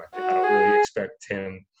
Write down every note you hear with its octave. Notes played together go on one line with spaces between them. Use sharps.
F#4
G#4